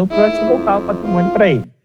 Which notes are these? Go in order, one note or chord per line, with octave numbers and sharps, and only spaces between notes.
G#2 E4
A2
G#2
F2
E2 F4
F2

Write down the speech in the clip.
o trust e voltar o patrimônio para ele.